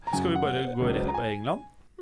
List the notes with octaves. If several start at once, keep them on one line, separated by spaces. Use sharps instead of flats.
A#5
F#2 C#3 F#3 G#5
F#5
C#2 C#3 F#3
A#5
G#5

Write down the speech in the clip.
Skal vi bare gå rett på England?